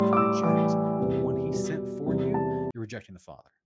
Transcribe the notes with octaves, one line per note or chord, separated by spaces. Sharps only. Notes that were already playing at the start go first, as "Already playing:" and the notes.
Already playing: A2 G3 C6
D6
E6
A2 E3 G3 D6
E2 C3 G3
B2 G3
E2 C3 G3
A5